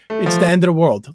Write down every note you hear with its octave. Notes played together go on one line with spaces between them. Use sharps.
A3
F3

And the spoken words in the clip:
it's the end of the world.